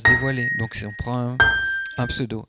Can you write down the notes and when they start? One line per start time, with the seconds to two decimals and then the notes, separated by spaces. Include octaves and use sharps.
0.05 A#6
1.40 G6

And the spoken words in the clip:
se dévoiler. Donc on prend un, un pseudo.